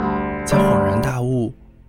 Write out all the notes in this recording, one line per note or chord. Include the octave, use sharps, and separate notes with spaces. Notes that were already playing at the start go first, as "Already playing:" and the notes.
Already playing: D2 D3 G3
D2 D3 G3 D5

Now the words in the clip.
才恍然大悟，